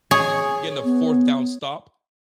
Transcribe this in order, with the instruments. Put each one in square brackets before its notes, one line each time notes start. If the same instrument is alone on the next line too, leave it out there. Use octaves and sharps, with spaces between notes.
[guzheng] G#4 C#5
[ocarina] B3